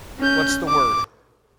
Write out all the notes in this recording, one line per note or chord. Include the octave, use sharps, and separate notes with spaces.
C#4 G6
D6